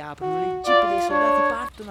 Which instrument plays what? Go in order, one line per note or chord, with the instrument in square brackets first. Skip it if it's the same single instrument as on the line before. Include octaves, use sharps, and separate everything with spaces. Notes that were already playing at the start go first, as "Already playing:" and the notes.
[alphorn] F#4
[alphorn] F4 [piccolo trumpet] D5
[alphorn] D4 [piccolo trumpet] C#5